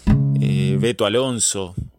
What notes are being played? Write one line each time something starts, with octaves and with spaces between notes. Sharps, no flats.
C#3 G#3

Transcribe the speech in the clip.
eh, Beto Alonso,